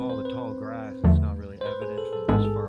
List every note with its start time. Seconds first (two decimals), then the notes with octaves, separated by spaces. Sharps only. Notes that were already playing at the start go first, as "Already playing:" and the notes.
Already playing: G#1 G#2 C4 B4
0.10 C5
0.25 B4
1.04 E2 D3 F3 A3
1.61 C5
1.66 B4
1.82 G#4
1.98 A4
2.13 A4
2.28 A1 G#2 G#3 B3 D4 A4
2.45 G#4